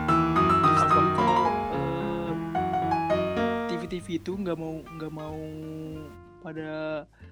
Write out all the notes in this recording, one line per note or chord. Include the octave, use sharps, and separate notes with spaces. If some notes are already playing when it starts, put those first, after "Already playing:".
Already playing: D#2
E3 E6
F#2 D#6
E6
D#3 D#6
E6
F#2 D#6
A#3 B5
A#5
B5
G#3 G#5
C#3
C#2
E3
F#2 F#5
F#5
E3
G#5
F#2 D#5
A#3